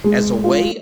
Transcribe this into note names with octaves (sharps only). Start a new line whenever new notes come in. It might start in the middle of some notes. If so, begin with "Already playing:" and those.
G#3
F4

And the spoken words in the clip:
as a way